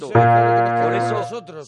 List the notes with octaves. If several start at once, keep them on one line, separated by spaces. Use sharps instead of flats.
A#2